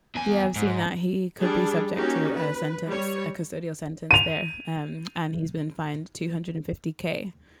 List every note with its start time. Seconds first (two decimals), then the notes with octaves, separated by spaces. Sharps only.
0.15 E2 G#5
0.56 G#2
1.39 G3 D4 G#4
1.96 A#3 C#4 D#4 F#4 G4
2.35 B4
2.86 G3 C#5
4.11 D#7 F7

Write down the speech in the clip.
Yeah, I've seen that. He could be subject to a sentence, a custodial sentence there. Um, and he's been fined 250k,